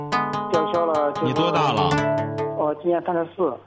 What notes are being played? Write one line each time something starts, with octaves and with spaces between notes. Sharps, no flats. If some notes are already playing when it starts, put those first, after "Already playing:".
Already playing: D3
G#3 B3
G#3
G#3
G#3
G#3
G#3
G#3
D3
D3
D4
A2 E4
A2
A2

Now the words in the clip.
吊销了。就是你多大？了？哦，今年三十四。